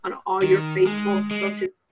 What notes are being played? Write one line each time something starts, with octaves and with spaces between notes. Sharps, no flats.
D#3
G#3
G#3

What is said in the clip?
on all your facebook social